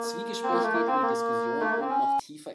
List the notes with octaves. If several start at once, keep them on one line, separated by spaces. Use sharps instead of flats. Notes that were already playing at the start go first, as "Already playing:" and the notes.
Already playing: A#3
C4
A#3
A3
A#3
C4
A#3
A3
A#3
C4
C#4